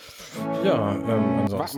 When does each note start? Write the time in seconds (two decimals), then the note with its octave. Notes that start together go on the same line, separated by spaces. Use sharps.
0.34 A2 E3 A3 C#4
1.04 B2 A3 C#4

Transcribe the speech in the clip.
Ja, ähm, ansonsten.